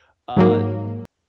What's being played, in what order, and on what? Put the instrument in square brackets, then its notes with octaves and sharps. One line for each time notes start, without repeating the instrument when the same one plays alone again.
[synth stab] G#2 F#3 A#3